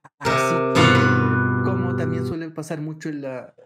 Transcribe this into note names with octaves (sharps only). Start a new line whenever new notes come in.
C3 A#4
G2 B2 F4 F5 F#5
B4